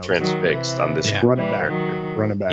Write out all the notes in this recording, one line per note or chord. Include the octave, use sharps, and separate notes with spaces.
D#3 F#3
C3 E3
E3 G3
D#3 F#3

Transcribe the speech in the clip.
was like, transfixed on this Yeah. run it back, character. run it back.